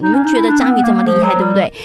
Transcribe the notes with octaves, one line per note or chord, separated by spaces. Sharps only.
D#4
C#4
D#4
E4
D4
C4
B3
A#3
A#3
F3
F#3
G3